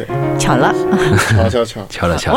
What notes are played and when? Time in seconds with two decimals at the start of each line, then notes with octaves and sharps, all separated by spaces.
0.09 C#3 F4
0.23 D#4
0.35 D#4
0.48 D#4
0.60 F3 F#4
0.86 F#4
0.98 F4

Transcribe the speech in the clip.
对。巧了，巧巧巧，巧了巧了。